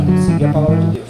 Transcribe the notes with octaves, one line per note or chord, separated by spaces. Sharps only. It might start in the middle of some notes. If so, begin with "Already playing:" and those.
Already playing: F#2 D3
F#3
G#2 E3
D3
D3
G#2 E3